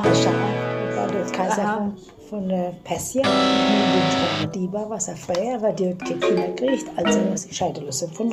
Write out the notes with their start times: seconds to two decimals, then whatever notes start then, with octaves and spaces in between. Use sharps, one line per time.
0.03 B2 E3 A3 B3 C#4
3.24 G#2 E3 F#3 G3 C4 E5 D6
6.02 C4 F4
6.22 F4 F#4 A4 C#5 D#5
6.37 G#5
6.68 D#4
7.05 G#3 C4 D#4 A#4 B4 D#5